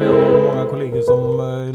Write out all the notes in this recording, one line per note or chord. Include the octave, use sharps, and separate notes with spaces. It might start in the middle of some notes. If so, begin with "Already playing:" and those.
Already playing: G#3 C4 E4 A4
A#4
B4
A#4
B4
A#4